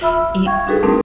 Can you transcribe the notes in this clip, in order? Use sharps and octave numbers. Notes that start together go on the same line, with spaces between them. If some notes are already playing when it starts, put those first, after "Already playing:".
F4 E5 B5 E6 F6
G3 F5 G5 C#6 G#6
D4 D#4 F#4 G#4 A4 B4
G3 A3 C4 D4 D#4 A#4